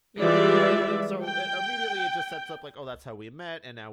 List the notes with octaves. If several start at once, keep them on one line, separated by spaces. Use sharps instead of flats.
E3 G3 G#3 F4 D5 E5
G5